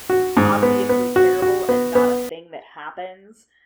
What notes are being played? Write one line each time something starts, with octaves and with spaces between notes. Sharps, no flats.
F#4
G#2
B3
B3
F#4
F#4
B3
B3